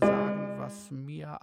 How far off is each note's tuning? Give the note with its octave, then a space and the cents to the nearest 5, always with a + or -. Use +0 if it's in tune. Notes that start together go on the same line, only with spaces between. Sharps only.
G#3 -35 D5 +40